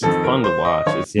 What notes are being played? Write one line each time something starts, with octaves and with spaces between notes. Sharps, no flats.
F2 D#3 A4
A#4
C5
D#5
D#3 C#5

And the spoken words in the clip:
It's fun to watch. It's Yeah.